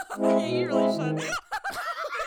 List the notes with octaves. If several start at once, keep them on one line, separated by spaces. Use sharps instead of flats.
G#3 C4 E4
B2
G#3 C4 E4
D#3